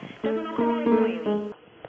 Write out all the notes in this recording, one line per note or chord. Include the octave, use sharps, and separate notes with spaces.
A3
A#3
A#3
A3
G#3